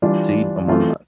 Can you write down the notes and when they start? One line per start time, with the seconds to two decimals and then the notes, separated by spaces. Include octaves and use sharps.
0.02 E3 G3 D4 F4
0.68 E3 A3 C4 F4